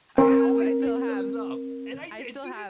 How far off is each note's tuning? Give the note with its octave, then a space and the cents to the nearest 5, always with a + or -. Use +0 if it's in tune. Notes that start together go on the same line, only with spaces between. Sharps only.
C4 +40 A#4 +10